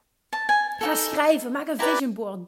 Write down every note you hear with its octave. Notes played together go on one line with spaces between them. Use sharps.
A5
G#5
D#4 F#4 A4
E4 G4 B4 D5 A#5